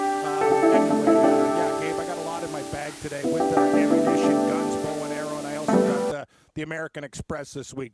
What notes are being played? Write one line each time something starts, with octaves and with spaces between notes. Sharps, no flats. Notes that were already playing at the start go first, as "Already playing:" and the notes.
Already playing: D4 G4
A4
G4
E4
A3 D4
A3
E4 A4
D4 G4
B3 E4
D4 G4
D4 G4
A3 D4
B3 E4
D4 G4
A3 D4
A3
G3 B3